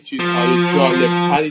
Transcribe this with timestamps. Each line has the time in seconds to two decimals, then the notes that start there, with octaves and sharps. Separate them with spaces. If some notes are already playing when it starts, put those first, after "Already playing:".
0.19 F3
0.90 F3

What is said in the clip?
چیزهای جالب تری